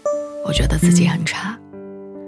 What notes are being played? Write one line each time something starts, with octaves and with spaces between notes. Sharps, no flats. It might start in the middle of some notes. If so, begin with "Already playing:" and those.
D5
A1
F3